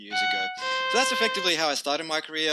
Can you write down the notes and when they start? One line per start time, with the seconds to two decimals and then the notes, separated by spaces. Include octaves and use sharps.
0.13 F#5
0.61 C5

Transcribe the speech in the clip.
years ago. So that's effectively how I started my career.